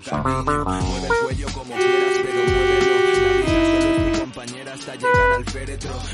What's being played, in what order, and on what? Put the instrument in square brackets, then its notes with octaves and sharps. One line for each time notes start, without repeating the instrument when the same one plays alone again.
[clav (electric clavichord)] D2
C3
D3
F#2
A#4
[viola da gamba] F#4 G4
F#4 G4
D#4 E4
[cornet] B4